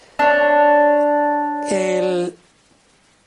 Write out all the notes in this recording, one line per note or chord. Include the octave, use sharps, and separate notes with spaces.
D4 C#5